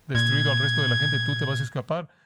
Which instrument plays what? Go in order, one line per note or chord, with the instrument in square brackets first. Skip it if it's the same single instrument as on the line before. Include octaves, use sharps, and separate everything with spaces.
[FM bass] A#2 [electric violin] G#6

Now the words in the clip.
destruido al resto de la gente, tú te vas a escapar?